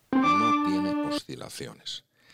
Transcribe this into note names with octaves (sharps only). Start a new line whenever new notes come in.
C4
D4 D6